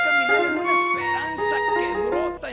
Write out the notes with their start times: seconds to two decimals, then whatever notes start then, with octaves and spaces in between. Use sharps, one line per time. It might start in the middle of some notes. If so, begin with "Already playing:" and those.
Already playing: F5
0.29 G#4
0.38 F4
0.47 D#4
0.56 F4
0.66 C#6
1.02 A#5
1.38 G#4 A#5
1.68 G#4
1.76 F4
1.94 G#4
2.12 F4